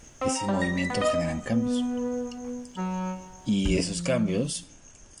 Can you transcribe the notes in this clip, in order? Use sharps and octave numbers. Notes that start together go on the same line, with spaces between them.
C4
A#5
G3
A#6
B6
B3
D#5
B3
F#3
F3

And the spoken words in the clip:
ese movimiento generan cambios. Y esos cambios,